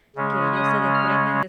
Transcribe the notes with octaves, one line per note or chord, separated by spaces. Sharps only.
C#3 G#3 C#4
D#6
F6